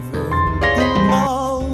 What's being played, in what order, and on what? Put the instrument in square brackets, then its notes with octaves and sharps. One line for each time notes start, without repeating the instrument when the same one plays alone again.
[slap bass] E2
[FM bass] F2 [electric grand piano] C6 A6
[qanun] G#4 C#5 C6 [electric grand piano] D5 F5 A#6
[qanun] C5 B5 C6 [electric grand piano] D#5
[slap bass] G#1 E2 [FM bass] G3
[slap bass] C#3 [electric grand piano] A5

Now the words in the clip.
vento mal